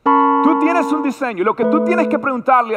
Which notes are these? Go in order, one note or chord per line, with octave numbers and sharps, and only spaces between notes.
C#4 A#4 A5 B5 C#6
A3 B4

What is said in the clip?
Tú tienes un diseño y lo que tú tienes que preguntarle